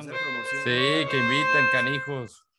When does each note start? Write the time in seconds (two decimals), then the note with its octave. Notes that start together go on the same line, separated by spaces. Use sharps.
0.12 C5
0.45 C5
0.76 C#5
1.08 C5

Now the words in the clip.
hacer promoción, Sí, claro, que inviten, canijos.